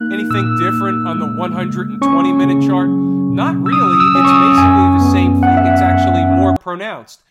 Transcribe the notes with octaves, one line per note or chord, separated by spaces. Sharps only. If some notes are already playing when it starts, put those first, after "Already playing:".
Already playing: A#3 D#4 F#6
A#2 E6
A#3
G#3
C#3
C#4 C#6
C#3
F#3
B2
E6
F#3 D#6
D#6
E6
C#4
C#6
D#6
F#2 G#5
B3
B3 F#5
E5
F#5
F#2
C#4